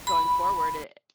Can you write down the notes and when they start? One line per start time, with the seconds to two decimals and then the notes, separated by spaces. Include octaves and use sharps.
0.07 B5